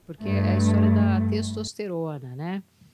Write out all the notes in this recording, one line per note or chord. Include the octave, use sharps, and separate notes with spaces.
G2 A3